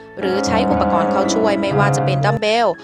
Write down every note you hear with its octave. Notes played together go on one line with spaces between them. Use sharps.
G#2 C#4
G2
G2
C#4
E4
E4
G#2 C#3
C#3
A#3